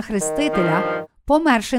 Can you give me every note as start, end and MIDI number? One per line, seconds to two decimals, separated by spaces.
0.21 1.04 51
0.53 0.97 43
0.53 0.97 53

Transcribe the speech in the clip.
Хрестителя, померши